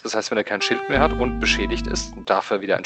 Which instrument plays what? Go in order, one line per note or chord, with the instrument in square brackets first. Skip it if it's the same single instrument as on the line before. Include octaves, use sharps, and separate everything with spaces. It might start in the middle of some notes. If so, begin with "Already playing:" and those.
[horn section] G4
[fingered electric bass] G#1 G#2 A#3
[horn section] E4